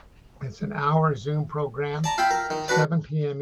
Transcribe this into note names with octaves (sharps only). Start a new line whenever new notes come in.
D5 A5 A#5
F4 E5 G5 B5
A#4
D#3
D4 F#4 B4 D5